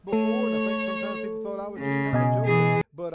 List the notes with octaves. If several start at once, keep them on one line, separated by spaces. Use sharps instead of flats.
A3 A4 C#5
C#3
B2 D#5 G#5
E3 G#4